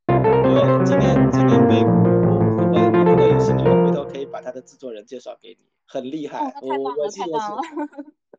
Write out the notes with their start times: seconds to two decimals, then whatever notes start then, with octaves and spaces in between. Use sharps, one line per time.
0.09 C2 F4
0.24 C2 A4
0.33 A#4
0.44 C3 C5
0.56 C#5
0.62 C3
0.68 C5
0.80 F#3
0.92 C#4
0.98 C#2
1.04 C4
1.16 C3 C4
1.33 C3
1.40 C4
1.51 A2 A#3
1.69 A2
1.87 A#1
2.05 F3
2.23 A1
2.41 A2
2.58 F3
2.76 A2 F4
2.94 F3 F4
3.06 A4
3.12 C2
3.18 A4
3.30 C2
3.48 C2
3.65 F3 A#4